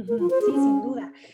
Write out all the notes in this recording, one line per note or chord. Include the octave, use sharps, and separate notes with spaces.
A#4
F4
C5
G#4
C#4